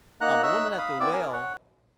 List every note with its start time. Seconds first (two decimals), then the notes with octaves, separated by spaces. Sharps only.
0.21 A#3 D#4 F#5 A#5 F#6
0.43 D#4 C#5 E5 E6 F#6
0.78 F5 B5 D#6
1.00 B3 C4 E4 D5 D6 E6
1.13 A#4 G#5
1.33 C#5 F#5